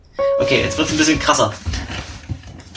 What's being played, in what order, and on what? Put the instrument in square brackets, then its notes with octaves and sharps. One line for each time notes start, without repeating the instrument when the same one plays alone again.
[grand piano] C#5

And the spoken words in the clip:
Okay, jetzt wird's ein bisschen krasser.